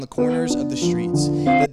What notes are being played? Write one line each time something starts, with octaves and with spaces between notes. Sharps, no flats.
B3
D4
F3
D3
C4 F5